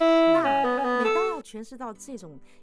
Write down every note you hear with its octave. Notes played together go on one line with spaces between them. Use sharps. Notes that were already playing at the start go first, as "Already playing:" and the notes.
Already playing: E4
C#4
B3
C#4
B3
A4